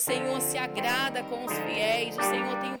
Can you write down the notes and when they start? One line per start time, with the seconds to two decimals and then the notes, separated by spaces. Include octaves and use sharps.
0.07 D3 F3 C4
0.77 D#3 G3 C4
1.47 D3 F3 G#3 D#4
2.18 G3 A#3 D4 G4 D5